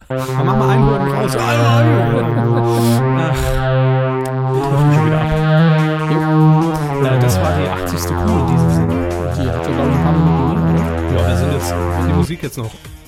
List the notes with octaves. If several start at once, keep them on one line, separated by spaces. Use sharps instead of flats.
C3
C3
C#3
C#3
C3
A#2
C3
C#3
C#3
D3
D#3
E3
D#3
E3
D#3
D3
C#3
C3
B2
F#2
F2
F#2
F2
E2
E2
F2
F2
E2
E2
F2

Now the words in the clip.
Dann mach mal einen Hoden raus. Ja, ah, ja. Genau. Ach, wir driften schon wieder ab. Jo. Äh, das war die 80. Kuh in diesem Sinne. Und die hatte, glaube ich, ein paar Minuten mehr, oder? Ja, wir sind jetzt, wenn die Musik jetzt noch